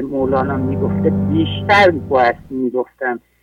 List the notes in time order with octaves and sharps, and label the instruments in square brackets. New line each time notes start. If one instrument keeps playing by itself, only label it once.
[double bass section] G1 E2 G3